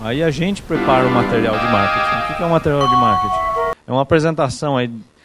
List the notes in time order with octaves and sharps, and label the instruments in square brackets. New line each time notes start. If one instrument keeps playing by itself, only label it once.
[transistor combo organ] G3 B3 D4 E4 F4
D#5 F5 G5 G#5 D6 E6
[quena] F#5 [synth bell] C#6
[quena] E5
A#4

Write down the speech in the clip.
Aí a gente prepara um material de marketing. O que, que é um material de marketing? É uma apresentação aí